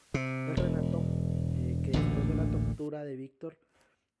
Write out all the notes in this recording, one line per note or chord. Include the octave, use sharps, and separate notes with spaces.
C3
E1
A1 D2 A#2 D3